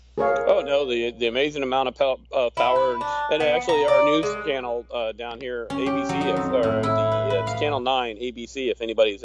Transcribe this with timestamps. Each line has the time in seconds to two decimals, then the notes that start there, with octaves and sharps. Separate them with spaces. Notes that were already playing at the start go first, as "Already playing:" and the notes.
0.18 G#4 A#4 C#5 F5
2.57 E4
2.76 B4
3.01 D4
3.40 B3
3.69 A#5
3.88 D5
4.23 G#3
5.70 C#4
5.86 G4
6.09 F#3
6.21 D#4
6.36 F2
6.63 A2
6.83 E4
7.12 B4
7.30 B4
7.47 F5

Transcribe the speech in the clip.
Oh no, the the amazing amount of pow- uh, power and, and actually our news channel uh, down here, ABC, if or the uh, it's Channel Nine, ABC, if anybody's